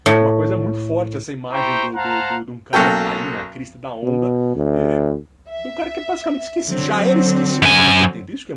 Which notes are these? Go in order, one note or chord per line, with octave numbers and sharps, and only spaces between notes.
A2
E4 G4 C5 G5 A#5 C#6
C5 F5 F#5 A5 A#5
B1 F#3 A#3 C#4 A4 G5
B2
D2
E5
D3 F#3 C4
F#2 G#5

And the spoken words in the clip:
É uma coisa muito forte essa imagem do, do, do, de um cara que está ali na crista da onda, um cara que é basicamente esquecido, já era esquecido nos anos 70, isso que é